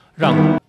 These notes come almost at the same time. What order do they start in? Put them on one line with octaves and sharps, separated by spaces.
G3 D#3 B3 E4